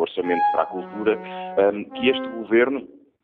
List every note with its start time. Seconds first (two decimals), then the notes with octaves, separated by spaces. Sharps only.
0.24 G#5
0.70 F#3
1.91 C4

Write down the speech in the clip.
orçamento para a cultura, que este governo